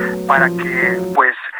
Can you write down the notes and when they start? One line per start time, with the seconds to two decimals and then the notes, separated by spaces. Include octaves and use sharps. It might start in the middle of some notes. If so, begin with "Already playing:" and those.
Already playing: F#3 A3 B3
0.37 F3
0.82 F#3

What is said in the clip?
para que pues